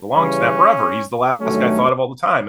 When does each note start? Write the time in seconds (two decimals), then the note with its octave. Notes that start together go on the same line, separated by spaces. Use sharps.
0.15 C#3 E3 G3 C#4
1.41 G2 D#3 F#3 A3 C#4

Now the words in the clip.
the long snapper ever. He's the last guy thought of all the time.